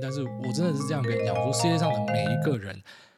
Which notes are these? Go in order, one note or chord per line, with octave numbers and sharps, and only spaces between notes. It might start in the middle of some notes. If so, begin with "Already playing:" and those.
Already playing: C5
A#2
G#3
G#3
C4
A#2
A#2 A#4
C5
A#2 D#5
F5
A#2 D#5 G#5
A#2
F5 A#5
A#2
D#5 G#5
G#3
D#3 C5 F5
D#3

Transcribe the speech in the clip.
但是我真的是这样跟你讲，我说世界上的每一个人，